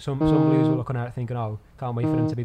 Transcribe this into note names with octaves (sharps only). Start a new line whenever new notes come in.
D#3
D#3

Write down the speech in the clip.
some some blues were looking at it thinking oh can't wait for him to be